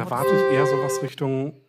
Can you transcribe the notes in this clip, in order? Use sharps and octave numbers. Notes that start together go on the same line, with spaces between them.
G4 C5